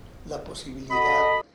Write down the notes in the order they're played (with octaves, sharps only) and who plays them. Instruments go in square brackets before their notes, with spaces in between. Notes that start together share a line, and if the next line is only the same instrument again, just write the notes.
[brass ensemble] F#4 A4 D#5 [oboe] B5